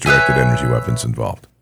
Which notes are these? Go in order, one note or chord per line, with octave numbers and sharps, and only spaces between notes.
B4 C#5 E5 G#5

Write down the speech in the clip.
directed energy weapons involved.